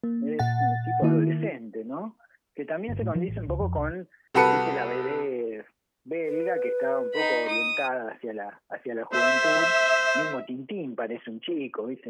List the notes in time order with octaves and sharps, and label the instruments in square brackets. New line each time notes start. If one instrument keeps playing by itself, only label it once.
[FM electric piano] A#3
A#2 F#5 A6
D#3 A#3 E4
[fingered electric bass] G1
A2
F3
A1
C#2
F2
C2
[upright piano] C2 F#4 A4 B4 C#7
[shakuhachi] B4
[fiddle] D#4 B5
D#6
[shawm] C5 [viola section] E5